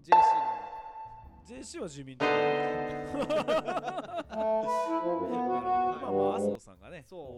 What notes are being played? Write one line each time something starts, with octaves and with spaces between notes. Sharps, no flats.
A5
D3 B3 D#4 A4 C5
A3
B4
E4
F3
F#2
B3
F#4
F#4
G2
G#2